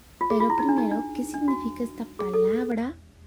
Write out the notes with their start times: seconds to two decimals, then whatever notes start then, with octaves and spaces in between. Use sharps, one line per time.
0.21 F4
0.31 G#4
0.40 F4
0.50 E4
0.59 D#4
0.69 D4
0.78 D#4
0.91 D4
1.34 D4
1.48 F#4
2.19 G#4
2.34 A4